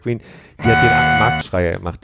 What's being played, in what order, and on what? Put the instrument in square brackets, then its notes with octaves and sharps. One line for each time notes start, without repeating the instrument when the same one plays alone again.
[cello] D#2 F#5